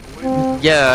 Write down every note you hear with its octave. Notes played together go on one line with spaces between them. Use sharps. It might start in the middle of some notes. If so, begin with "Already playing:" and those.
C4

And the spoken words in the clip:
я